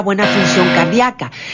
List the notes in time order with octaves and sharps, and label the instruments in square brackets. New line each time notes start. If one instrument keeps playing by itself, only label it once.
[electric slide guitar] B3 C5 D#5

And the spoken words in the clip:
buena función cardíaca.